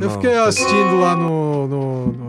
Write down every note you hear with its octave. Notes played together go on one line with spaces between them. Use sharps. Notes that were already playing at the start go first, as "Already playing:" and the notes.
C4 F#4 D#7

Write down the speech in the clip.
Eu fiquei assistindo lá no, no-